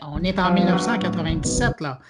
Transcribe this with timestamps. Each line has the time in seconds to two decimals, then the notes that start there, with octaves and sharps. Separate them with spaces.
0.15 E3 G3
0.44 F3
0.58 B3 D4 F4
0.73 F#3
1.01 A2
1.29 D3
1.44 F#3 B3 D#4
1.57 C#3